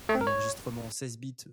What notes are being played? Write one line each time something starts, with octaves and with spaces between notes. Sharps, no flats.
A3
C4
A#4
C#5